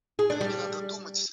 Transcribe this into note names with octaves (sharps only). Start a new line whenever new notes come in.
G#4
D4
G3